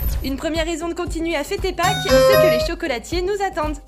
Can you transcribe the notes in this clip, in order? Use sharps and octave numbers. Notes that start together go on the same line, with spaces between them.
F#5
C4
D#5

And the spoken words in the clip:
Une première raison de continuer à fêter Pâques, c'est que les chocolatiers nous attendent.